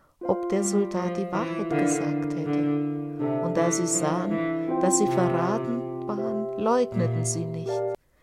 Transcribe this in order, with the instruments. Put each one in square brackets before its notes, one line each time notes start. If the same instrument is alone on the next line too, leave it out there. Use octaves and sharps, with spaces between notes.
[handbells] F4 C5 F5
[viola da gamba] G3
F3
E3
[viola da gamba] D3 [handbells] E4 A#4 F5
[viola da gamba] D3
[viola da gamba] C3 [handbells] D4 A4 E5
[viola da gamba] E3
F3
E3
[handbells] C4 F4 C5 G5
[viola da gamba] C3
[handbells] G4 C5 E5
[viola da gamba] A#2
[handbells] G4 A#4 D5 F5 A5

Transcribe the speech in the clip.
ob der Soldat die Wahrheit gesagt hätte. Und da sie sahen, dass sie verraten waren, leugneten sie nicht.